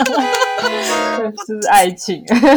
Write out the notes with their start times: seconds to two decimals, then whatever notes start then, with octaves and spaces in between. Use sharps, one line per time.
0.18 G#4 B4 G5
0.59 A3 F4 B4 E5
0.88 D#4 F#4 A#4 B4 C#5 F5